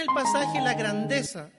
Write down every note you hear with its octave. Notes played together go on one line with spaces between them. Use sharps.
C4 C6
G#3 A#5
D#3 G#5
D3 G5
D#4
G#3
D3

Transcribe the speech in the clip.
el pasaje la grandeza,